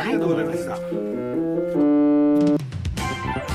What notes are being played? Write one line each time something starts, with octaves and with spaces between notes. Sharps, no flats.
E3
F3
G#2
B2
E3
F3
D3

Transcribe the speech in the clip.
ありがとうございました